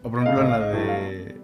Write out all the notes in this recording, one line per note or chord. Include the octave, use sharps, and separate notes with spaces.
D#5
C#3 A3 F5
D#5
F5
D#5
A2 F#3 A3
F5